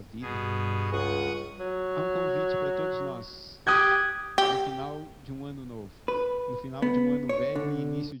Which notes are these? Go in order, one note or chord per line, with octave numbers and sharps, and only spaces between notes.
G2 B2 G#4
C#2 F#5 C#6 D#6
F#3
G4 D#6 F#6 G#6
G4
B4
B3
C#5
D3